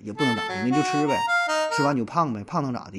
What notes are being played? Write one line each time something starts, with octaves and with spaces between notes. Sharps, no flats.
A4
A4
F#3
F#4
A#5
F5
D#4
A#4